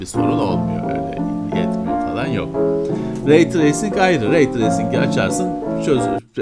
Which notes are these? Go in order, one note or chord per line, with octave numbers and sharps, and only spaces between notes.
A#2 G3 B3 D4 F4
A#2 F3 A3
E3 G3 A#3 C#4
F3 A3 D4
F3 A3 C#4 F#4
A#3 D4 F4
C#3 E3 G3
E3 G#3 C#4 E4 G#4
C3 D#3 F#3 A3
B2 F#3 A3 C#4
E3 G3 A#3 D4 F4
A#3 C#4 F#4 B4
D#3 G3 C4
A2 F3 A#3 C#4
D3 F3 A3 C#4 E4
A#3 D4 F#4 B4
E3 A3 C#4 E4 A4
A#3 D4 G4 B4